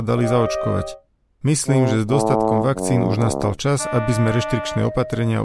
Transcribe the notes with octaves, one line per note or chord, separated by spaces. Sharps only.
G4 C#5 D#5
C3
A2
F#2
C#2
D4 D#5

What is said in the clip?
dali zaočkovať? Myslím, že s dostatkom vakcín už nastal čas, aby sme reštrikčné opatrenia